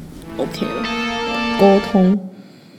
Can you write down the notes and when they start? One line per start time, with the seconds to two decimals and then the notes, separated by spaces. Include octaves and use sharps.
0.18 E3 A3
0.55 A3 A#3 D#6
0.85 A4
1.28 D5